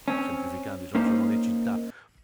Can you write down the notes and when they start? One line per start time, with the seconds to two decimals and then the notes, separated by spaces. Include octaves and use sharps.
0.08 C4 C#4
0.95 A#3 C#4 D#4 C5